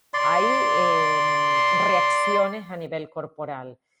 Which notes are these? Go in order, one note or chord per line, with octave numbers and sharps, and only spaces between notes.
D5 C6